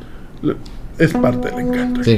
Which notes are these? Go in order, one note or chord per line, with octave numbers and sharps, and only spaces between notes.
B3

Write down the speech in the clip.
Le- Es parte del encanto, Sí.